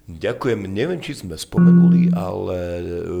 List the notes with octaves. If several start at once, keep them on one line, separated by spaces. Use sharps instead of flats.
F3